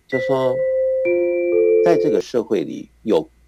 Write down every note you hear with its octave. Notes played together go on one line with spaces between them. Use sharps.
C5 B6
C5
F4 D7
A4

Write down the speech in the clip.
就是说，在这个社会里，有